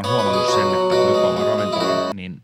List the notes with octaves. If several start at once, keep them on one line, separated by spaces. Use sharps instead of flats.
B3 C#5
B4
B2
G#4
F#3 F#4
F#3
B2 F#4
G#3
G#3
G#3
E4
F#2 F#4